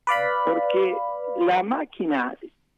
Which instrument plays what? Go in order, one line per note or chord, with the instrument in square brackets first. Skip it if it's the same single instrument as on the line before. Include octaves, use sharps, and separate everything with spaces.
[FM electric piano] B4 D5 F5 B5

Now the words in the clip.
Porque la máquina